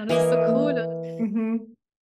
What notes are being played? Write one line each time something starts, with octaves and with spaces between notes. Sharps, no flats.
E3 A#3 D#5 G#5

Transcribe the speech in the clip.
und es ist so mhm. cool. Und mhm.